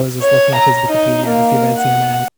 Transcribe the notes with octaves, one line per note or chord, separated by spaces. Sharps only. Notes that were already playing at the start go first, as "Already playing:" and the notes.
C#5
A#5
D#4
A#3
F#5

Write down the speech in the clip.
was just looking at his wikipedia to see if i had seen him in any,